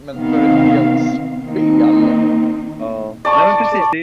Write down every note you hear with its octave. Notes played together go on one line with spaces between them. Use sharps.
C3 D#3 B3 C4 F5
D#3 A#3 C4 D#4
D5 A5 C#6